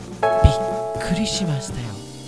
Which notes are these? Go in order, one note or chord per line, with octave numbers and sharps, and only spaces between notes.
A4 C#5 E5 G#5